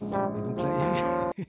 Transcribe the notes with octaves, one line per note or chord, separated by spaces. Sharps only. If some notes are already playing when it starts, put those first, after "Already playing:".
Already playing: A#1 G#2 C#3
A#1 G3
G#3
D#2 F3
D#2
C#4